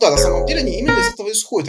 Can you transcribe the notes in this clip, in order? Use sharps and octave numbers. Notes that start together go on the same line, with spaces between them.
F1 G#4 C5 C#5
A#4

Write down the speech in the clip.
Да, на самом деле они именно из этого исходят.